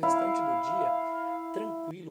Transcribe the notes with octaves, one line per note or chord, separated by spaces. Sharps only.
E4 F5